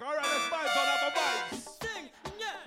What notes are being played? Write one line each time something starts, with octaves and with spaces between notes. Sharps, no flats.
A#3 B3 E4 C#5 E5 D6
D5 F5 F#5
F4 F#4 B4 C5 F5 F#5